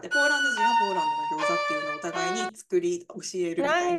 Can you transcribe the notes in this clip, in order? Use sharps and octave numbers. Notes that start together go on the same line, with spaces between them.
F#6
A#5
A#5
D5
F#4